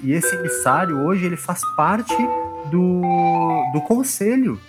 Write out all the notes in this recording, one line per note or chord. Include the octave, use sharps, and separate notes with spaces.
F#4 B4 G6
F#6
E6
D#6
E4 B4 A5
G5
G5
A5
F#5